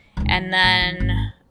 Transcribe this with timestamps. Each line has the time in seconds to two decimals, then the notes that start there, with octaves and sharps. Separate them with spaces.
0.17 D#1 C#2
0.33 E3
0.63 A2
0.81 E3
1.00 G#1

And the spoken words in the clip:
And then